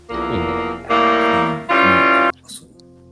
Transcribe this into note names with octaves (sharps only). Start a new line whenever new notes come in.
E2 D3 F3 A#3
A2 G3 A#3
E3 G3 C#4 F4